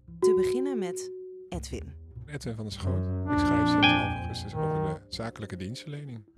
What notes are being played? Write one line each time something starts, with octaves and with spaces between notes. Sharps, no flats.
F#4
F#2
A#1 F2 D4
G5 G#5
D#3